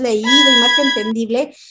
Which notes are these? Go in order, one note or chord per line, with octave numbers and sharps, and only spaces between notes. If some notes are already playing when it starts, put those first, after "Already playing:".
B5 G#6